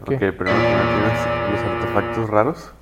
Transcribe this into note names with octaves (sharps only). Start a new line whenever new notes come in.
E2 A#2 C#5 D5 B6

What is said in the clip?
¿Qué? Ok, primero que nada tienes los artefactos raros.